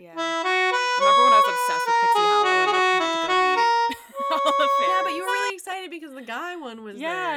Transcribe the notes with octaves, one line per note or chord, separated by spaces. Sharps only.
E4
F#4
B4
C#5
B4
A#4
G#4
F#4
G#4
F#4
E4
F#4
A#4
C#5
B4